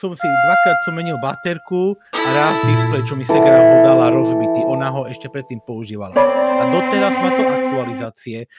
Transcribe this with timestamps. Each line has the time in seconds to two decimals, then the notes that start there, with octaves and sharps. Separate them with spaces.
0.22 F5
2.13 E4 A4
2.63 A#2
3.29 E3 A4
6.16 C4 C#5 D5 B5